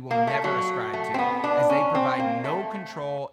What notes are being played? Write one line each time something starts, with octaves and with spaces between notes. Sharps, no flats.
A#3
A3
F#3
A3
C4
B3
D4
C#4
C4
A#3
A3